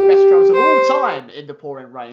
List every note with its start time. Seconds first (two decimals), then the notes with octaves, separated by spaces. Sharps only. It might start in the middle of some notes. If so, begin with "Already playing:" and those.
Already playing: G4
0.54 C5